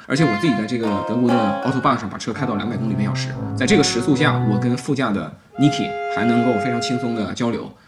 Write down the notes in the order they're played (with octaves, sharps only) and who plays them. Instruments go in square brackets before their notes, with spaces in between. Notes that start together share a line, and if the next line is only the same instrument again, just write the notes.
[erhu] F4
[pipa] D#4 F4 C5
C#3 C4 C#4
F#4
[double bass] A2 D3
C3
A1 G#2
F#3
B2 B3
[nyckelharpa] G#4 F5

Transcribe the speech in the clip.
而且我自己在这个德国的 Autobahn 上把车开到两百百公里每小时，在这个时速下，我跟副驾的 Niki 还能够非常轻松的交流，